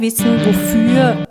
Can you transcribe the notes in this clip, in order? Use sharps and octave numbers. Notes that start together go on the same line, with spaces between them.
G3 D4
D#3
F#3
F#3
D#3